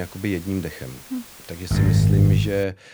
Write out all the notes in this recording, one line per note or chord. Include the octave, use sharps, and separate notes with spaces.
G#1 F#2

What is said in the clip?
jakoby jedním dechem. Hmm. Takže si myslím, že,